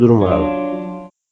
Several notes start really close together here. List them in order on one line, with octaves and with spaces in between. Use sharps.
F#3 F4 D4